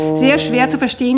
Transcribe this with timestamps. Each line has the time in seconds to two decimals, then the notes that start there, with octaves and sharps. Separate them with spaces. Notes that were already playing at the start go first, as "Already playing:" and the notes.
Already playing: D#3
0.32 D#3